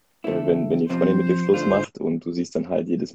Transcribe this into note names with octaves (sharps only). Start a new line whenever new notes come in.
D3 A3 E4
F2 C3 F3 C4 C5
D3 A3 D4 F4 C5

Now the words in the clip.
äh, wenn, wenn die Freundin mit dir Schluss macht und du siehst dann halt jedes